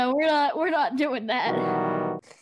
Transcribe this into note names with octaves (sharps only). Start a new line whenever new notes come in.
B2 D#3 E3 F#3 G3 F#4